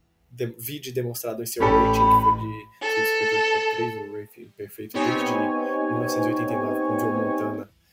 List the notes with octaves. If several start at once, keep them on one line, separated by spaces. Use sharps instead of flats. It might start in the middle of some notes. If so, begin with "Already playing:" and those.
A1 C#4 G4 A4 B5
A4
B3 C4 D#4 G4 C#5 G#5